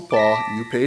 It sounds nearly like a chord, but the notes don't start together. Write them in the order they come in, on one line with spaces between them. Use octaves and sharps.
D6 A5 B6 A#6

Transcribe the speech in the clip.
Paul, you pay